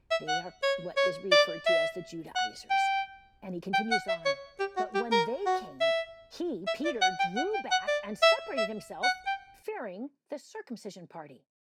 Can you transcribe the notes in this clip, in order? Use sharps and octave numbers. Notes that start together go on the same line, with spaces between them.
E5
F#5
C#5
C#5
D5
E5
F#5
G5
G5
F#5
E5
C#5
G4
F#4
G4
A#4
F#4
E5
E5
D5
F#5
G5
F#5
G5
F#5
D5
E5
E5
F#5
G5